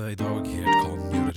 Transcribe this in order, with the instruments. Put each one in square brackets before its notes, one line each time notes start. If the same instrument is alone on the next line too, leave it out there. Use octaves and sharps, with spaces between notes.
[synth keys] A#2 A3 C4 D#4
[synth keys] D#3 G3 D4 G4 A#4 [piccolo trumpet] A#5
[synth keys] D3 G3 C4 G4